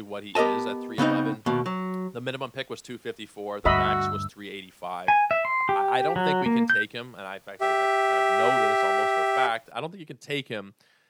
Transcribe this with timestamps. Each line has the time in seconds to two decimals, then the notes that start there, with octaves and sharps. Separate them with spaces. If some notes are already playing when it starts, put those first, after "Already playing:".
0.35 B3 G4 A#4 D#5 A5
0.98 C#3 B3 C4 D#4
1.46 D#2 B2
1.66 F#3
3.65 D2 G2 F#4 D#5 E5 B5 E6
5.08 G#5
5.31 E5
5.45 C6
5.69 G4
6.16 F#3
6.46 A#3
6.70 G6
7.61 G4 E5